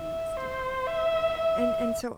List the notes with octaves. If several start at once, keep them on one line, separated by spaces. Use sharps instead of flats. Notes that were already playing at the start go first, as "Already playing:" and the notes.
Already playing: E5
C5
E5
E5